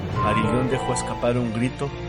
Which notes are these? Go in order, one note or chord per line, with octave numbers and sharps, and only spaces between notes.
G2 D3 E3 D#4 B5 C6 F6
G#3 C#4 A4 A#4 D5 A5
C5 F#5 G5 B5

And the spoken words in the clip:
Arilión dejó escapar un grito